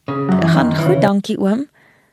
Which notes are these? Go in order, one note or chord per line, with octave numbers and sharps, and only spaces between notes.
C#3
F#2 F#3
E3
F#2 D#3
E3
C#3